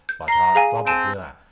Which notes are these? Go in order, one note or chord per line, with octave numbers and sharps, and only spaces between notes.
G6
A#5 C7 G7
G#4 F5 G#5
C4 G#5 A5 D7